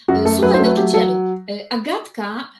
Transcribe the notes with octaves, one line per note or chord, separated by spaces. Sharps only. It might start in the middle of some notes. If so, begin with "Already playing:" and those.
F#2 F#4
A3 A4
F#3 B4
C5
A3
B4
F#3 G4
F#3 A4